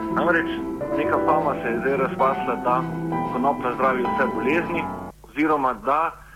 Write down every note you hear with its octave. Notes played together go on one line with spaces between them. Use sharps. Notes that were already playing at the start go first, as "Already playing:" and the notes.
Already playing: D2 E4
F#3
C2
C2
D3 D4
E4
G2 D4 F#4
G4 B4
A1 E5 G5
A1
F#3
F#3
G3 F#5 A5
C3
E3
C2
B1 G5 B5
B2
D3
G3
A3 G5 B5
B1
F#2
F#2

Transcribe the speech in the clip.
Namreč neka fama se je zdaj razpasla, da konoplja zdravi vse bolezni oziroma da